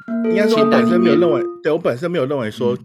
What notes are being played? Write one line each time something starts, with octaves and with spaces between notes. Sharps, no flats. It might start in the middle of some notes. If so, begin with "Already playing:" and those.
Already playing: F6
A#3
A4
A4
A#3 D#6
A#3
F4
F4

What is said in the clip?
应该说，我本身没有认为，对我本身没有认为说嗯。